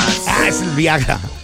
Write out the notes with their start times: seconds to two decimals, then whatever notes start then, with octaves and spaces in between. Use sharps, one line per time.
0.01 F#3
0.36 B3 D#4 A#4